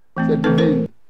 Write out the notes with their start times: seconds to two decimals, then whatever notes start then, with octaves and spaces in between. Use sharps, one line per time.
0.17 E3 A3 C4
0.44 E3 A3 C4 A4 B4
0.58 A#4 C5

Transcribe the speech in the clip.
cette ville,